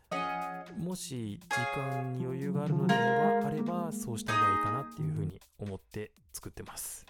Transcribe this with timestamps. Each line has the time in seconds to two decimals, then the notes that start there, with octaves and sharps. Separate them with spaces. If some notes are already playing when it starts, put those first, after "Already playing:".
0.11 F3 C#4 G#4 D#5 F#5
1.51 G#4 C#5 F5
2.20 F3
2.43 F#3
2.55 C#3
2.64 D#3
2.72 F3
2.81 F#3
2.89 G#3 A#3 F4 A#4
3.24 G#3
3.59 A#3
4.28 D#4 G#4 D#5
4.98 D#3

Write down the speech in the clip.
もし時間に余裕があるのであれば、あればそうした方がいいかなっていうふうに思って作ってます。